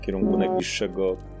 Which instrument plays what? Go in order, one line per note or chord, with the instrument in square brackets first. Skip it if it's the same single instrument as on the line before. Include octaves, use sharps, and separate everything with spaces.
[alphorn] F#3 [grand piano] G#3